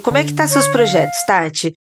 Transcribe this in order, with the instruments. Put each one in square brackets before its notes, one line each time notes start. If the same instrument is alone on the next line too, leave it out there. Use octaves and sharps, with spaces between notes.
[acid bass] D3
[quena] C#5
F5